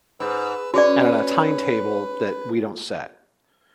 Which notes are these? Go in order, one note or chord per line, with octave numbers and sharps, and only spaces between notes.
G#2 B4 E6
C#4 F#4 G#4 B4 D5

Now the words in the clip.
and on a timetable that we don't set.